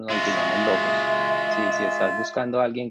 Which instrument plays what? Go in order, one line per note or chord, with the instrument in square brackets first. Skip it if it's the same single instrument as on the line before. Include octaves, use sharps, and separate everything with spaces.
[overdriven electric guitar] G#3 F#4 [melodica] F4 [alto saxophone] E5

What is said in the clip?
no diseñamos logos. si estás buscando a alguien